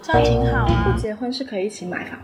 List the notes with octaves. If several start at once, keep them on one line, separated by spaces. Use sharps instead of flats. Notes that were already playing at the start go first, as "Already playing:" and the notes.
B1 A#2 A#4 D5 F#5
E2 A2 F3